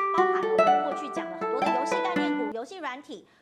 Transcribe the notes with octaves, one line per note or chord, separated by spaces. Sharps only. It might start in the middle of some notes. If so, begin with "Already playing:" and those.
Already playing: G4
F#4
A4
E5
D4 F#5
G4
E4
A4
G5
E4 A5
B4
D4